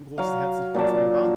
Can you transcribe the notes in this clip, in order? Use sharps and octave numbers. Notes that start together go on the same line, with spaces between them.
F#3 F5
A#2 F#3 D4 A5